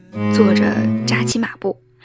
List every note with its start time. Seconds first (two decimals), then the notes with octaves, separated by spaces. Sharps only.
0.15 G#2 G#3
0.72 A2 A3
1.02 B2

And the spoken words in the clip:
坐着扎起马步，